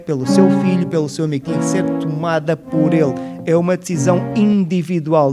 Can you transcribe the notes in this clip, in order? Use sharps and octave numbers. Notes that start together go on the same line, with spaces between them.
C#3 G3 C#4
E3 A#3 C#4
F3 C4
C3 G3 A#3 C#4